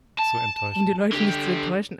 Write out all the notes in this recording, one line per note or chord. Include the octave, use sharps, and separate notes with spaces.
A5
D3 G4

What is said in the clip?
Zu enttäuschen. um die Leute nicht zu enttäuschen.